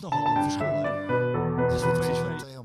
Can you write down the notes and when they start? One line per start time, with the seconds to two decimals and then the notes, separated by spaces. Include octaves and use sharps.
0.12 D3 A5
0.26 A5
0.36 G2 G5
0.60 D3 E5
0.84 G2 D5
1.09 B2 B4
1.34 E2 A4
1.58 B2 B4
1.82 E2 B4
2.07 B2